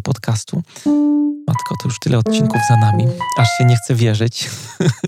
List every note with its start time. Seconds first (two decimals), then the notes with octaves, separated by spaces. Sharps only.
0.86 D4
1.55 B5
2.26 A3
2.54 G#5
2.93 F3
3.21 B5
3.39 F5